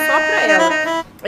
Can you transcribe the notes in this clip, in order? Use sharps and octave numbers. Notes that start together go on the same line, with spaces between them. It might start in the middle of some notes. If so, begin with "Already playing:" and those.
Already playing: D#4
D#4
E4
D#4
E4